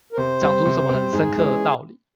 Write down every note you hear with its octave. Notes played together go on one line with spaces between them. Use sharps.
A#4
C3 C5
G3 C4
C3
G3 C4
G#2 G#4
E3 G#3 C#4